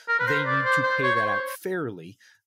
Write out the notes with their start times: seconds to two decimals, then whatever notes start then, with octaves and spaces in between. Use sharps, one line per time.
0.08 A#4
0.19 B4
0.27 C5
0.46 D5
0.65 C5
0.83 C5
1.03 C#5
1.16 C#5
1.22 C5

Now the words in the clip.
They need to pay that out fairly